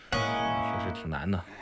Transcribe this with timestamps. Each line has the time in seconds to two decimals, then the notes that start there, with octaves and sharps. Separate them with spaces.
0.12 A2 G#3 A#3 C#4 E4 D#5 F#5